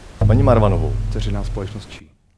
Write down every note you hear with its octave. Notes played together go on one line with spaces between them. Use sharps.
E1 G#2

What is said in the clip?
s paní Marvanovou. Ceřiná společnost čí?